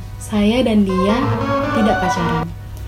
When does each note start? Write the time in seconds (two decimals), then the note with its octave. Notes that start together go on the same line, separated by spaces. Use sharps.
0.89 C5
1.09 A#3
1.23 A2
1.41 C#4
1.64 D4
1.78 F#5
2.03 B5
2.16 A#3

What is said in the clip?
saya dan dia tidak pacaran.